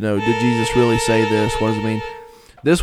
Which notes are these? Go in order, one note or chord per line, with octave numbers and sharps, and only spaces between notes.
A4 A#4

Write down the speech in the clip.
know did Jesus really say this? What does it mean? This